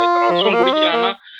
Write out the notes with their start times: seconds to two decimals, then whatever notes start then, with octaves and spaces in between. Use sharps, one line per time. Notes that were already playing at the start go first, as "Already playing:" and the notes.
Already playing: F4
0.31 F3
0.42 G3
0.53 A#3
0.63 C4
0.73 D#4
0.93 A#3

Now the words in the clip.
இத்தனை வருஷம் குடிக்கிறான்னா